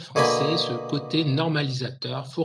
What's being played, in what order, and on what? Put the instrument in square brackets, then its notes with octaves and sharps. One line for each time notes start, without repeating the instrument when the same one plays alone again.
[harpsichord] B2 D3 A#3 G#5 B5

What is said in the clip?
français, ce côté normalisateur. Faut